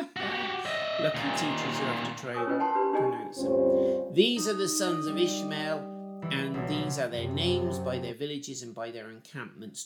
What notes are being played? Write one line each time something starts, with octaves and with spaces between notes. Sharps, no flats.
F#4 G4
D#5 E5
D#2 A#2
A#4 C#5 G#5 C#6 D#6
C#4 E4 F4 B4 D#5 G5
F#5 G5 A5 C6
D4 G4 B4 B5
D4 D#4 G4 G#4 D#5 G#5
D2 G2 C4 C#4 F4 C5
D#4
D#5
G3
D#7
E3
B1
C#3
F#2 C3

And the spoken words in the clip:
Lucky teachers who have to try and pronounce them. These are the sons of Ishmael, and these are their names by their villages and by their encampments.